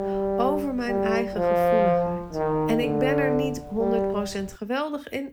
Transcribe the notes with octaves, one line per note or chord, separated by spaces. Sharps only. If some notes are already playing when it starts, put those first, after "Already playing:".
Already playing: G3
G3
F3
D#3
D3
G3